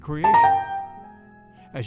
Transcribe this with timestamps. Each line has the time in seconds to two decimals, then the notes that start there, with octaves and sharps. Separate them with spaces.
0.24 A5
0.34 A#5
0.44 G5